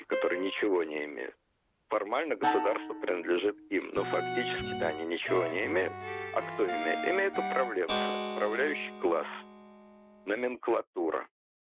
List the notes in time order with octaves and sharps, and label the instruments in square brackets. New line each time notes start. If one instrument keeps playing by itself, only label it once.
[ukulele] C5
[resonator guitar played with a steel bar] D#4 A4 F#5 A5 A#5
[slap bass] B2 F3 [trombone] F#4 [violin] F#5
[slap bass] A#1 G2 A#3
[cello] B2 A4 [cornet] E5
[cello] G2 [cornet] F#4
[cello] G4 A4
[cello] E3 [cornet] F4
[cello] A#3 D#4 [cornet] F5
[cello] G3 [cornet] F#5
[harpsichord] G#3 D4 F#4 B4 G5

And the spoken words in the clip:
которые ничего не имеют. Формально государство принадлежит им, но фактически-то они ничего не имеют. А кто имеет? Имеет управленцы, управляющий класс, номенклатура.